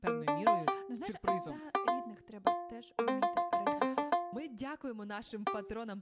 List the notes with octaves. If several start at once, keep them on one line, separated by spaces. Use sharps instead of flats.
A#3
D4
F4
G4
F4
G4
F4
F4
A#3
C4
F4
F4
F4
D4
C4
D4
F4
G4